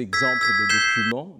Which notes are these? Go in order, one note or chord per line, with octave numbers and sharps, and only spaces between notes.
E6 G#6 B6
E6 G#6 B6
G6 C7 E7 G7